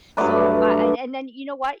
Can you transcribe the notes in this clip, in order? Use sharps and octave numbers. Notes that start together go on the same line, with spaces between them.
G2 F#3 A3 B4 D5